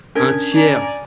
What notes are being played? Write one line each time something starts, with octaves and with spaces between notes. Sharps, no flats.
C#4 D4 A#4 G#6
D5 G#5 A#5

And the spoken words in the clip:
un tiers